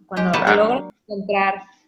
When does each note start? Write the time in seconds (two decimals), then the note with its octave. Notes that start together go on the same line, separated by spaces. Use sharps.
0.16 G#3 G4
0.33 F#3 A#3 B3 G4 B4 A5
0.47 D4 A#4